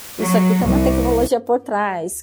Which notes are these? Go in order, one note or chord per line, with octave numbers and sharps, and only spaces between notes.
F#3
C2